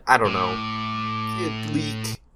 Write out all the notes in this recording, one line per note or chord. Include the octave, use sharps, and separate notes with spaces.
A2 D6